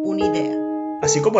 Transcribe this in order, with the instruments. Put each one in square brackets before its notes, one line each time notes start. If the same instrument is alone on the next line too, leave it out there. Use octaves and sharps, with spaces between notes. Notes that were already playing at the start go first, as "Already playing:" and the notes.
Already playing: [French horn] D#4
[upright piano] G#4
A4